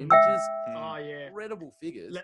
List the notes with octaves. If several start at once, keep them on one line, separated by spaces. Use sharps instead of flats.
E5 G5 E6